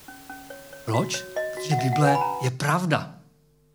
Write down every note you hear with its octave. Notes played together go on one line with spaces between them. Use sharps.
C#4
C#4
C#5
C#5
F#4
C#5
F#4 D#5
F#4
F#5
F#4 E5
F#5
B4
G#5
B5
C#4 A#5